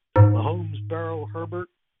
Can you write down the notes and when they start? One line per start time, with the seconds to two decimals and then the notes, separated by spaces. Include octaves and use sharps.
0.16 G#2